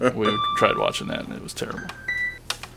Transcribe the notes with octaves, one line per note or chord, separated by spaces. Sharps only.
D6
G6
B6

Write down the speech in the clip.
we tried watching that and it was terrible.